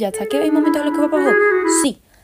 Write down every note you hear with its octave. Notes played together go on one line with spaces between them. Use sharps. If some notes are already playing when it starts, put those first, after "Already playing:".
A4
G#4
D4
E4
D4
E4
F#4
G#4
G#4
F#4
E4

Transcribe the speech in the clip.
ya está. ¿Que hay momentos en los que va para abajo? Sí,